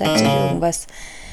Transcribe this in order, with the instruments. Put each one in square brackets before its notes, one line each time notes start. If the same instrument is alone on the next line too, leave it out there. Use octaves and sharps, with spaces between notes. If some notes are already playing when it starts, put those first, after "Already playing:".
[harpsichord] D#3
A2
C#3